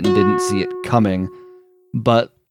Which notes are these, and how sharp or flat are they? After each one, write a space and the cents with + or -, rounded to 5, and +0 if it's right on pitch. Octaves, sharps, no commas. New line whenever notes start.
F#4 -25